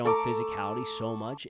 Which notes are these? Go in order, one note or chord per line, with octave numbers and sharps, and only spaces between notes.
A3 A4 A#5 D6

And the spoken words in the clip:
on physicality so much,